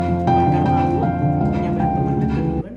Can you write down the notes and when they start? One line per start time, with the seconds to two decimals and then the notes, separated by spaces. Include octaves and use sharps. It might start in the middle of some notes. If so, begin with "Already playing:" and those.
Already playing: F2 F5
0.09 F3
0.27 F2 G5
0.47 D3
0.64 F2 G5
0.83 F3
1.03 F2 F5
1.21 D3
1.41 C#2 F5
1.60 F3
1.79 C#2 G5
1.98 C#3
2.17 D2
2.37 E3